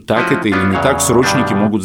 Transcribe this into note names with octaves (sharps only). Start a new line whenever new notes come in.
F3 C#4 E4 F#4 D#5
B3 C#4 D4 F4
E2 C#3 F#3 C#5 F5
G2 B2 D#3 G3 D4